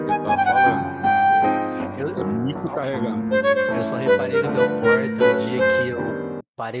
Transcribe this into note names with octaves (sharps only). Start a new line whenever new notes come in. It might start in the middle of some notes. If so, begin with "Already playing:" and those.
Already playing: D#2 D#3 G3 B3 D#4
G#5
G1 G#5
G5
F#5
G5
F#2 C#3 F3
G#2 G5
F3 G#3 C4 D#4
G1
F#2 D#3 F#3
B1
A2 F3 A#3
G2 C5
C#5
C5
E3 A3 C#4 E4
G2 B4
A#4
D3 F3 A3
B4
A2 A#4
F#3 A3 C#4 B4
F#2 C5
D#3 G3 B3 D4